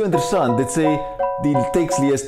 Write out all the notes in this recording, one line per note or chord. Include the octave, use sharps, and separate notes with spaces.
B4 F5 B5
B4 F5 B5
C#5 F#5 B5
C#5 F#5 B5
C#5 F#5 B5
C#5 F#5 B5